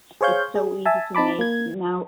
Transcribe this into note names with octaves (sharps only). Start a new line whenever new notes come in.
G#4 C5 C#5 F5 G6
G#4
E5 G#5 A5
C4 D#4 A5 B5 D6
A#3 G#6